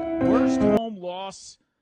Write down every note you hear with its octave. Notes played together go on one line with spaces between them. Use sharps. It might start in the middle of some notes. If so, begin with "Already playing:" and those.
Already playing: E4 F#5
C4
G#3